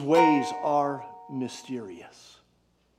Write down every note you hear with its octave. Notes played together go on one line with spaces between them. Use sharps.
A#4 F#5 A#5 C6